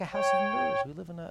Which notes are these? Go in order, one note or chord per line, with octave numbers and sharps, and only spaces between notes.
C#5 G5